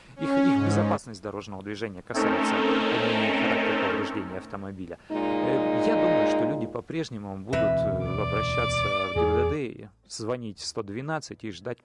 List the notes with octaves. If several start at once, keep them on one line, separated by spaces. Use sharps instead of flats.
C#4
G#2
A3 C4 C#4 D#4 A4 A#4
A#2 G#3 D#4
E1 D2 E3 C4 B4 E5
D5 D6
E2 G#4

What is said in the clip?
Их, их безопасность дорожного движения касается, а не характер повреждения автомобиля. Э, я думаю, что люди по-прежнему будут э, обращаться в ГИБДД, звонить 112 и ждать,